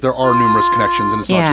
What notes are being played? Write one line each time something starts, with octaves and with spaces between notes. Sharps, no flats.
F4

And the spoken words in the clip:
There are numerous connections, and it's Yeah.